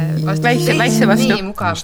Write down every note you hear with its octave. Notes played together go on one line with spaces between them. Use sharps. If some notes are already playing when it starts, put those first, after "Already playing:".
Already playing: D#3
D#3
F4
A3
A#3